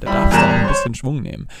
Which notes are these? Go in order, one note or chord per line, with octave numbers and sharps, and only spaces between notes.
G3 E4 B5
E2 G3 A#4 A#5 F#6 E7
C5 C#5